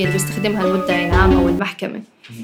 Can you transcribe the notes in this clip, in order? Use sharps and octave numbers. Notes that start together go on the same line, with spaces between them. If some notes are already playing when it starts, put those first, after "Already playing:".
D3 B6 E7
D4 C#5 D#6
D4 B6 D#7
G#1 C#2 F#2 D#4 F#4 A5
F#3 C#4 D#4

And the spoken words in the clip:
اللي بيستخدمها المدعي العام أو المحكمة.